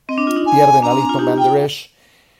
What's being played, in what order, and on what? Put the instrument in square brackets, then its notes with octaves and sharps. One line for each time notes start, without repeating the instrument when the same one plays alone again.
[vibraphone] C4 [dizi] D#5
[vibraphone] D4
F4
D#4
[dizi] G#5
[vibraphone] D4 [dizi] A#5
[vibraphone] C4
D4
F4
D#4 G4
[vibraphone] F4 [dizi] G5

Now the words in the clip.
pierden a Leighton Van Der Esch